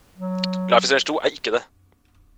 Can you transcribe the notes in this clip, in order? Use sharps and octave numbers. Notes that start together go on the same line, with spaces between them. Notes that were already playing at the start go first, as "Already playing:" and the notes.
F#3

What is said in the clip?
Life is Strange 2 er ikke det.